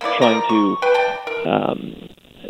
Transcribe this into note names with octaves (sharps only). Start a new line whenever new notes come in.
A#3 B3 E4 D5
F3 A#4 D5 A#5
C#6
B4 G5
D5 G5 A5
A#4